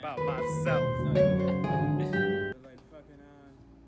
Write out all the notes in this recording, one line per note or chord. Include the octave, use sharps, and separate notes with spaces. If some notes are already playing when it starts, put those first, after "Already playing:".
D#2 B4
C5
D#2 B4
D#2
E1 C5
E1
D2
F#2 C#5
F#3
C5
C#3
G#1 G#4
D3
F#3
G2 G4
G#3